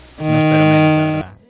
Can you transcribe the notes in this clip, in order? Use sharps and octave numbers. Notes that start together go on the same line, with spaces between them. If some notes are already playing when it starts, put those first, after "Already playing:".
D#3